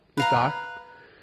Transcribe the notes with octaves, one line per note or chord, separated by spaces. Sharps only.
B4 F5 A#5